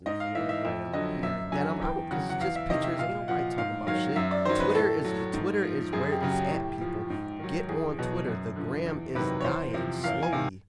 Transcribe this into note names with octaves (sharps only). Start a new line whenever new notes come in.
G#2 D#5
F5
E3 E5
E5
F2 E5
D3 F#3 D#5
F#2 E5
D3 F#3 G#5
E2 G5
C#3 F#3 F#5
F#5
E2 F5
E5
C3 D#3 D#5
E5
A#2 F5
F3 F#5
G#2 F5
D#3 F#3 F5
F#2 E5
D5
D#3 F#3 C5
B4
A2 A4
F#3
G#2
F3
F#2 G#4
G4
C#3 F#3
G4
A2 G4
F3
G#2
D#3 F#3
E2 G#4
B2 F#3
F#2
D3 F3
E2
C3 D#3 F#3 B4
C#5
E2 C5
C3 F3
E2 F5
G#5
C3 D#3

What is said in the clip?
nothing on the gram, Right. then I'm out because it's just pictures. Ain't nobody talking about Yeah. shit. Twitter is Twitter is where it's at. People get on Twitter. The gram is dying Right. slowly.